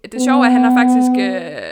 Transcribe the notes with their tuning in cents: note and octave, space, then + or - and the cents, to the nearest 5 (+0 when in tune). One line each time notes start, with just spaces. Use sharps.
B3 +30